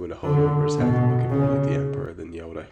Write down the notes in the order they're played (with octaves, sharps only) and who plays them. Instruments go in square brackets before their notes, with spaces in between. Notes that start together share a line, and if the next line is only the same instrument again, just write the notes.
[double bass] D3
B2
C#3